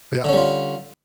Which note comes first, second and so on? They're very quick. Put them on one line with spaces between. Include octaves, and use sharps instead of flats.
D3 C#4 G3 F4